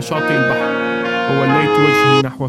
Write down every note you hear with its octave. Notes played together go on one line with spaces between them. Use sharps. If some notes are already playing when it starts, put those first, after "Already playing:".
Already playing: A#2 F3
D#4
C#4
F4
G#2 F3 G#4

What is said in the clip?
شاطئ البحر ووليت وجهي نحو